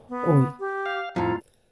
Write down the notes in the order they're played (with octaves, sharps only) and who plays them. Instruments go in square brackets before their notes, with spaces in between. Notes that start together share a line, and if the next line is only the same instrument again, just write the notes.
[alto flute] B3
G4
[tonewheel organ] F5
[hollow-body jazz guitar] F2 A2 [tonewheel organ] F4 [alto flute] A#5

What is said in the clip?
hoy.